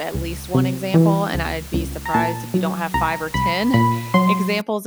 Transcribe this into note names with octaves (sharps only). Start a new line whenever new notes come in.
C#2
C3
E3
C#2
C#2
A#5
A#2 A5
F#3
C2 A#5
C2 B5
A#2 B5
F#3 C6